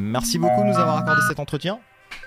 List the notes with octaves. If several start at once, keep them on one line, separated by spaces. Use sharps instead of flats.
A#3
B2 D#5 F#5
F#3 B3 C#6 E6
B2 D#6 F#6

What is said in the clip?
Merci beaucoup de nous avoir accordé cet entretien.